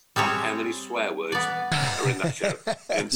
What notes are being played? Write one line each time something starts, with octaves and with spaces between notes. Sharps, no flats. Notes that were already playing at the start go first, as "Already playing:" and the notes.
G3 G#3 C4 C#5
B3 D5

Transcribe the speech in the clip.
on how many swear words are in that